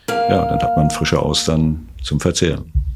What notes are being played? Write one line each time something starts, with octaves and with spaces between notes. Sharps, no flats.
A#3 F5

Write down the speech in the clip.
ja, dann hat man frische Austern zum Verzehr.